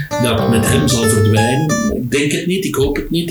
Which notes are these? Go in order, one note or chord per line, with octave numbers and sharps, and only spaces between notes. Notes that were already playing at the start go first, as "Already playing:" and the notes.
D4
C2
D#2
D5
A4
G#5
D5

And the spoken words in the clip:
dat met hem zal verdwijnen. Maar ik denk het niet, ik hoop het niet.